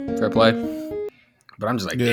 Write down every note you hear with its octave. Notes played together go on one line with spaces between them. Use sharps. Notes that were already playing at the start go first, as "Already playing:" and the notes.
Already playing: C#4
A#3
A#3
D#4
G#4